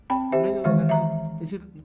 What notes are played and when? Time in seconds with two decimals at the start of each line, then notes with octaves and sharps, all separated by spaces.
0.10 C4 G5 B5
0.32 G4 C5 E5
0.64 D#3 E3 G#3 E5
0.89 E5 A#5